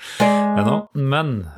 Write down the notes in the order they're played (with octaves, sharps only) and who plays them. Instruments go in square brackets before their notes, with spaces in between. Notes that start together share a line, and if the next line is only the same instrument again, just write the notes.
[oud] G#3 D5